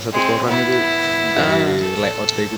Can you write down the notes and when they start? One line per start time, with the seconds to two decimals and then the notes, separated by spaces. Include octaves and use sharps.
0.13 G#3 C4
0.48 B3 E4
1.80 A4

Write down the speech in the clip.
satu koran itu dari layoutnya itu